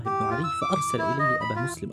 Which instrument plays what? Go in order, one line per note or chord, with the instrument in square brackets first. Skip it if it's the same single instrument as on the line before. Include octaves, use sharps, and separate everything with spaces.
[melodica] G4
F4
E6
D6
E4
D#5
B5
F4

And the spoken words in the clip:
بن علي فأرسل إليه أبا مسلم